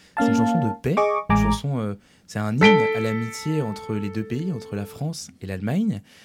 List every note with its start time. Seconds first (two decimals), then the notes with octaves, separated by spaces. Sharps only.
0.17 A#3 C#4 F5 A5
0.97 G#4 D#5 C#6 D6
1.29 A1 G#3 G#5 A#5 D6
2.61 A4 B6 D7 G7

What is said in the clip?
C'est une chanson de paix, une chanson, euh, c'est un hymne à l'amitié entre les deux pays, entre la France et l'Allemagne.